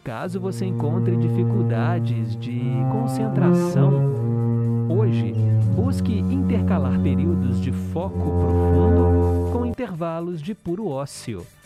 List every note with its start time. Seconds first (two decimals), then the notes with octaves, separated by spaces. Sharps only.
0.24 A#2
2.57 C3
3.36 F3
3.75 C#3
4.12 A#2
4.91 A#2
5.30 A2
5.69 F#2
8.02 F2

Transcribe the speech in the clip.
Caso você encontre dificuldades de concentração, hoje busque intercalar períodos de foco profundo com intervalos de puro ócio.